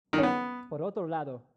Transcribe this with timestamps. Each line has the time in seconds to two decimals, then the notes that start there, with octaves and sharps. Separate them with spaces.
0.13 D#3
0.18 C#4
0.23 B3